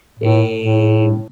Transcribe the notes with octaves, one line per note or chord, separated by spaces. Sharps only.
A2
A2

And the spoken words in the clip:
eh,